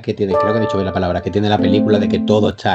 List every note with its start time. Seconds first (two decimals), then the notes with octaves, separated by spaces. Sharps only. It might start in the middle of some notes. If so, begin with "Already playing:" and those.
0.31 A4 D5
1.59 A3 C4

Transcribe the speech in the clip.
que tiene, creo que he dicho bien la palabra, que tiene la película de que todo está